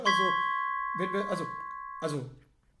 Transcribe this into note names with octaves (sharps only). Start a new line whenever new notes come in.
C6 C#6 G#6 B6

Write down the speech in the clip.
Also, wenn wir, also, also,